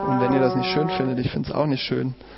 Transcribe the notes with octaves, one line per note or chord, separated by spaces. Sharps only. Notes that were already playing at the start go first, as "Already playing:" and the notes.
Already playing: G3
F#3